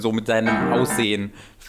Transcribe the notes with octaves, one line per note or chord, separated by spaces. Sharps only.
C#2 E4 G#5 G6 C#7
F#2 C3 D#3 A#3
D3
C#2 A6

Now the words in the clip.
so mit seinem Aussehen.